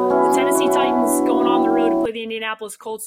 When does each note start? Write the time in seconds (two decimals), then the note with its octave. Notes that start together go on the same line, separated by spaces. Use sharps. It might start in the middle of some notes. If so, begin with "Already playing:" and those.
Already playing: B2 F#3 B3
0.10 C#4 E4
0.32 C#4 E4
0.55 F#4
0.67 E4
0.80 D4 F#4
1.32 F#4
1.42 C#3 F#3 E4 G4